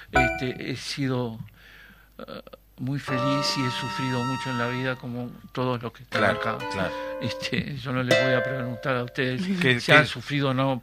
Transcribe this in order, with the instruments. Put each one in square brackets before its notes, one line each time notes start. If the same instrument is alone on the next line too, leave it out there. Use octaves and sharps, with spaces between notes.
[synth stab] B1 E4 E5 F#5 F#6 D7
[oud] G3 C#4 D4 [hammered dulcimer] F5 D6 [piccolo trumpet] A#5 [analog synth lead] E6
[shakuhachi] G#4 [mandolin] C5 E5
[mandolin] D4 B4 [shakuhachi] A5
[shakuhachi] C5
[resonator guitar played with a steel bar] C5 D5 E5 F5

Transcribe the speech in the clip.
Este, he sido eh, muy feliz y he sufrido mucho en la vida como todos los que están Claro, acá. claro. Este, yo no les voy a preguntar a ustedes Que- si han sufrido o no,